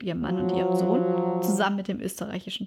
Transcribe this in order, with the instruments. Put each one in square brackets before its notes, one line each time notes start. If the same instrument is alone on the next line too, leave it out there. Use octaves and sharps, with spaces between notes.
[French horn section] F3 F#3